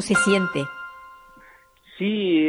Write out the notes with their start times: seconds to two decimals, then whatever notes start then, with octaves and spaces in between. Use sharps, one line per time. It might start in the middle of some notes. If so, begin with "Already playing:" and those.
0.14 C5 F6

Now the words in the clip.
se siente. Sí,